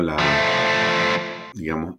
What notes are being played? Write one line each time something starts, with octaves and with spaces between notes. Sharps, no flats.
F3 A3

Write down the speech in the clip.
la, digamos,